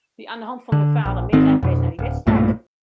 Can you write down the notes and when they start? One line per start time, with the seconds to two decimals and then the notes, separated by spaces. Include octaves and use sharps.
0.72 D3
1.06 A#1
1.33 G#1 D#3 C4
1.63 F2 B2
1.99 D1
2.27 B1 G2 A#2 A3